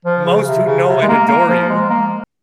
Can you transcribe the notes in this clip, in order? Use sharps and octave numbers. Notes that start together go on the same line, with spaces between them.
F3
C#3
C3
C#3
C3
G#3
A#3
A#3
F3
G#3
A#3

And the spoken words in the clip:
most who know and adore you.